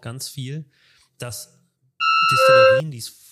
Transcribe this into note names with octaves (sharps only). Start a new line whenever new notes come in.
E6 F6
C5